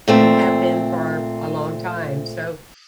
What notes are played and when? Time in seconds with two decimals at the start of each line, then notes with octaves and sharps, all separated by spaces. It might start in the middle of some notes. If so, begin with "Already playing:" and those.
0.08 A#2 A3 C4